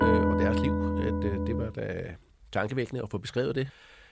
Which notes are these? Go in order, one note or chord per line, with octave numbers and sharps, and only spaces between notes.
E2 G#3 D4 B4 B5 F#6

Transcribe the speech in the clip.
øh, og deres liv. At øh, det var da tankevækkende at få beskrevet det.